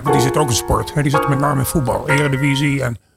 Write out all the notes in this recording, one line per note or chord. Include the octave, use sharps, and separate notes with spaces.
F4 G#4 A#4 F#5 A5 C#6
A#4 C5 G#5 C#6 D#6 F6
C5 A#5 F6 A#6 B6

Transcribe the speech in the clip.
Want die zit ook in sport. Hè? Die zit met name in voetbal, eredivisie en